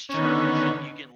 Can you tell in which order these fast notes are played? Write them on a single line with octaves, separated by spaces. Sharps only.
C#4 D#3 B3 D3